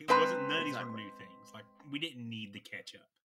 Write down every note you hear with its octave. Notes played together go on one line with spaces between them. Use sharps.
G#3 C4 B4 G#5 A#5